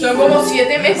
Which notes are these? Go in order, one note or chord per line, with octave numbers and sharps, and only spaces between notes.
C4 G4 G#4 A5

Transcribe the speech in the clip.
Son como siete meses.